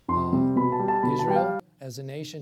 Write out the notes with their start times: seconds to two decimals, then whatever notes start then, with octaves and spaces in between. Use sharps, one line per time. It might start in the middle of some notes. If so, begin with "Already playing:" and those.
0.08 F2 C6
0.33 C3 G3
0.56 B2 B5
0.72 A5
0.79 G3
0.88 A5
1.03 B2 B5
1.19 A5
1.28 G3 G5
1.36 F5